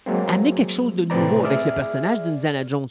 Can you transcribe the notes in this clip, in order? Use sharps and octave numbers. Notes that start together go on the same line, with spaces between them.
F#3 G#3 A#3 C4
A2 C3 C4 B4 D5 A#5
G#4 D5 E5 F6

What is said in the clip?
amener quelque chose de nouveau avec le personnage d'Indiana Jones.